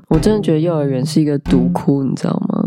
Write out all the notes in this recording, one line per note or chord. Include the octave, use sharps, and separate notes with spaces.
C3 D#3
F3 C#4